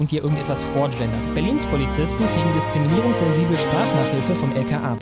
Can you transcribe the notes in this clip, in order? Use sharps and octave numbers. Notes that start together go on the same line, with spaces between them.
D#2 D#3 A#3 C#4 G4
C2 C3 G3 A#3 D#4
C2 A#2 G3
A#1 G#2 F3 G#3 D#4
G#2 F3 A#3 D#4 A#4
C#3 G#3 C4 D#4 A#4
G#2 G3 A#3 D#4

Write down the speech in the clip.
und dir irgendetwas vorgendert. Berlins Polizisten kriegen diskriminierungssensible Sprachnachhilfe vom LKA.